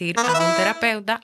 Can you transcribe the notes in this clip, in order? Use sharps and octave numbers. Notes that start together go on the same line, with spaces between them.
A#3
B3
B4
E5
E4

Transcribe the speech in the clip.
ir a un terapeuta,